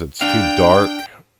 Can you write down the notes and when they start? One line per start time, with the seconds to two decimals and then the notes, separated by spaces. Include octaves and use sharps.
0.21 D4 F5 G5